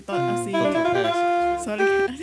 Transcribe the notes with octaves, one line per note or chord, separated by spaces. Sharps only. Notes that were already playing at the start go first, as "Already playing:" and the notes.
F4
E4
D4
E4
F4
G4
F4
G4